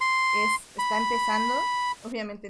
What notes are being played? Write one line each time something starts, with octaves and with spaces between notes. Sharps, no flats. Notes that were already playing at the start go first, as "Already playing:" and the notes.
C6
B5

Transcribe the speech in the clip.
es, está empezando, obviamente